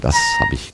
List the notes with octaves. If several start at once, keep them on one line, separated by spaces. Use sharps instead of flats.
A#5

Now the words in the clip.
Das habe ich